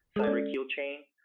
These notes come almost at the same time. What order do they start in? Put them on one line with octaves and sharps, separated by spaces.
G#3 A4 D5 C#4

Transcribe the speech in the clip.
cyber kill chain.